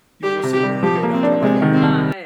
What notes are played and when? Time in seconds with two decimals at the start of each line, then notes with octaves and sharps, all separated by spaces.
0.23 G3 G4
0.43 C3
0.53 G4
0.63 G3
0.83 F3 G4
1.03 A#3
1.13 C4
1.23 D4
1.42 C3 G#3
1.62 D#3
1.73 C4
1.83 C2